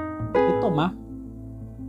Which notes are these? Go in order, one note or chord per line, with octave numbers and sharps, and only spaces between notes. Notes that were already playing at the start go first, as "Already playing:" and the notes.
Already playing: D#4
G#4 B4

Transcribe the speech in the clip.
retomar